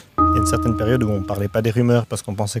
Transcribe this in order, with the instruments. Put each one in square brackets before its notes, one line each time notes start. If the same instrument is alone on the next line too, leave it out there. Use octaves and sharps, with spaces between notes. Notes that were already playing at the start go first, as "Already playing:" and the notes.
[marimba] E2 [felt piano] D#4 [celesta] D#6